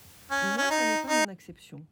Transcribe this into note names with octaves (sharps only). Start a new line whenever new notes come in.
C#4
C#4
D#4
D#4